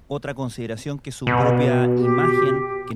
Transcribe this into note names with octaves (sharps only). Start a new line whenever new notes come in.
B2
G4